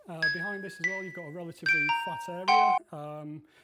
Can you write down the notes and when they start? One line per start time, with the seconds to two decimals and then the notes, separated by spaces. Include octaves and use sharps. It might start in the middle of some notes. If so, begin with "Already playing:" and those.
0.22 G#6
0.84 B6
1.66 G6 D7
1.89 A#5
2.48 F#5 G5 C6